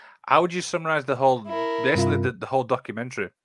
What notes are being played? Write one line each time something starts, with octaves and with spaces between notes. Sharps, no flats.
E4 A#4
G2 C3 F4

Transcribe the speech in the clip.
how would you summarize the whole basically the, the whole documentary?